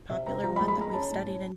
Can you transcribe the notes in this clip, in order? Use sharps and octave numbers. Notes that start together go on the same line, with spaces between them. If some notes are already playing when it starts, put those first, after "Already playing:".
C3 E5
C4 A#5
F3 A#5
B5
G#3
B5
G#3 A#5
C#4 A5
A2
C#4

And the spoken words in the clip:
popular one that we've studied in